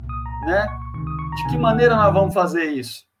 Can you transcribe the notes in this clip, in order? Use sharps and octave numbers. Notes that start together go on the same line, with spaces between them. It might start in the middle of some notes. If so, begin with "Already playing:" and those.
Already playing: C2 A#2
D#6
A#5
C2 A#2 G#5
F#5
C#6
C#6
C#2 C3 D#3 C#6
D#6
C#6
A#5
C#2 C3 D#3 G#5
F#5
F#2 D#3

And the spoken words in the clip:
né? De que maneira nós vamos fazer isso?